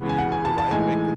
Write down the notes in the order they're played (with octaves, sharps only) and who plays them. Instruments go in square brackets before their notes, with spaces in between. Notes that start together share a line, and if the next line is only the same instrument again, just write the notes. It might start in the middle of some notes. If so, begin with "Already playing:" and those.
Already playing: [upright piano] C#2 C#3 E3 B3
G#5
F#5
G#5
A5
A5
A2 E3 G#3 D#4 G#5